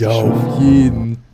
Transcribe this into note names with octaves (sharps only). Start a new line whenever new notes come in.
B2 D3 E3 A#3 C4
B1 F2